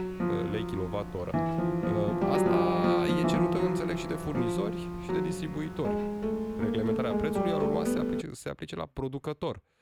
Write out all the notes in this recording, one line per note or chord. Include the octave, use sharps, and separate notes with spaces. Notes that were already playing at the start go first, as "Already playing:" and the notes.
Already playing: F#3
F3
E3
F3
F3
F3
G3
F#3
F3
F3
F3
E3
F3
F#3
F3
F#3
G#3
A3
A#3
A3
G#3
G3
A3
B3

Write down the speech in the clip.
lei kWh. Asta e cerută, înțeleg, și de furnizori și de distribuitori. Reglementarea prețului ar urma să se aplice, să se aplice la producător.